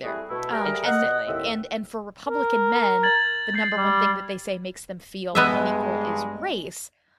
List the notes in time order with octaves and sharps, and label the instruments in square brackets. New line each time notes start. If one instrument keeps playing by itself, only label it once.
[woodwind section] G3 A3 C4 E4 F#4 G#4
B2 A3 E4
G3 A3 G#4 A#4
D#5 F#5
D#2 A2 C4 E5
[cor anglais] A#4
[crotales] G#6 A6 F#7
G6 A6 C7
[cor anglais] G3
[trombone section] G2 G#3 [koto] B3 D#5 E5